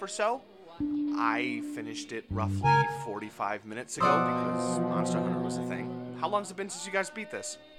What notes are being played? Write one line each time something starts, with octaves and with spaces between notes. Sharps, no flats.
D4
G2
C#3 A#4 G#5
B2 F3 C5 D5 F#5 D#6 E6